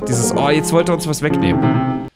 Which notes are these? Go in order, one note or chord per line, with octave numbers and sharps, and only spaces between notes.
G#3 C4
F#3 A#3
F#3 A#3
F3 G#3
C#3 F3
C#3 F3
C3 D#3
C3 D#3
C3